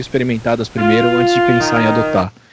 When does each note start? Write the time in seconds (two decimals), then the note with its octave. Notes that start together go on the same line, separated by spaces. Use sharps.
0.78 F4
1.60 D#3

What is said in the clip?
experimentadas primeiro antes de pensar em adotar.